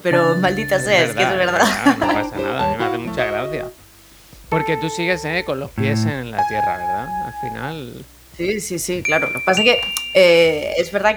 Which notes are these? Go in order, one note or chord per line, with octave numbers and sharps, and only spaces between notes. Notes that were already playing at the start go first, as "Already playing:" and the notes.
C#3 D4 F#6 A6
D4 E4 C5 D5 G5 A#5
D4 E4 G4 C5
D#2 G3 C#5 A5
E4 F#4 F5 F#5
F3 A3
F#4 D#5 E5
A4
A2
G#5
D7
F7